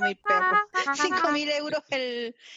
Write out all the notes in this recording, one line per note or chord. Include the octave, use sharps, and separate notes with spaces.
F#5
G#4
F#4
G#4
F#4
C#4
D4
F#4
E4
D4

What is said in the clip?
mil perros, cinco mil euros el,